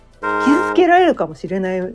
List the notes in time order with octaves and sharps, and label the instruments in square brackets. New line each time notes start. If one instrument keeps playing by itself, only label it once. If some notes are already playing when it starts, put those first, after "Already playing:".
[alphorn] G#2 [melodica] A#4 C5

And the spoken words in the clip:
傷つけられるかもしれない